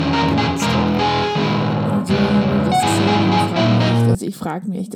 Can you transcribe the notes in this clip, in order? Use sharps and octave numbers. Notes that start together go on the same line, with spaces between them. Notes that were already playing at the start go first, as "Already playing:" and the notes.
Already playing: E2 D#3 C#4
A#4 A#5
G#4 G#5
E2 B2 G#3 A#4 A#5
G#4 G#5
D#3 G#3 B3
E2 C#3 G#3 B3
F#5
G#2 D#3 F#3 B3 E4 G#4 G#5
G#4 G#5
G#4 G#5
A#2 A#3 D#4 E4 E5
D#4 D#5